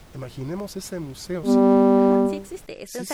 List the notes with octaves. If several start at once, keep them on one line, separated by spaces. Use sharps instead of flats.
G3 B3